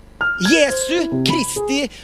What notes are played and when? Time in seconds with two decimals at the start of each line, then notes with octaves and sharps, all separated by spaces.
0.21 F6
0.45 G#6
0.70 C5
0.96 E4
1.12 C3
1.30 B5
1.56 G#4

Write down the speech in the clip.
Jesu Kristi